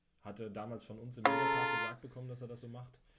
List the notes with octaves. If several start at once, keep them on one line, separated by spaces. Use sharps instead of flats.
C#3 F4 A4 A#5